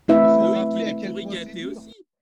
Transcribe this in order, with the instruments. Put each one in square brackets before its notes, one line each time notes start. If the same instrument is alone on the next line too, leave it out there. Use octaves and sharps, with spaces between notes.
[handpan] A3 C4 E4 B4 E5